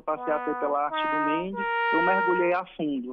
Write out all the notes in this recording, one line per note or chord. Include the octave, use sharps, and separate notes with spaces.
B3
D#4
A#4